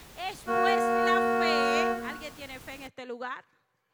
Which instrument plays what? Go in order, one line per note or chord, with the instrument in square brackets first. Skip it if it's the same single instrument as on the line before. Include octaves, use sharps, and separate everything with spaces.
[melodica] A#3 F#4